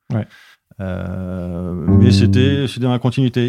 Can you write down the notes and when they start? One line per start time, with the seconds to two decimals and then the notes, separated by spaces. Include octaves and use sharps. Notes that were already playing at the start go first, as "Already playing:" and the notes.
1.88 G2